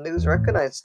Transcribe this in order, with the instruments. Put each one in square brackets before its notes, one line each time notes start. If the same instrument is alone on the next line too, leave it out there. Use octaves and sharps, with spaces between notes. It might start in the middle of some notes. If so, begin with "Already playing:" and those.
[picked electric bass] E2
A2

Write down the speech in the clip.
news recognized